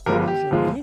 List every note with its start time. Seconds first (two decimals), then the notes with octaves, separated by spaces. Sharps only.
0.06 G1 G2 F3 G#3 A#4
0.28 G4
0.51 G1 F3 G#3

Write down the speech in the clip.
rouges. Vous voyez,